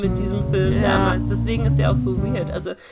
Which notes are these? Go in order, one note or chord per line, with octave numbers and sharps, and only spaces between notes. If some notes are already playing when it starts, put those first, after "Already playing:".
A#1 A#2 F#3
E1 D2 C#3
G1 F#2 D3 A#3
B3
A#1 A#2 D4
A#1 A#2
C#2 C#3 C#4
C#4
B1 A#2 B3
D2 D3 G3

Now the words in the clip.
mit diesem Film Ja. damals. Deswegen ist der auch so weird. Also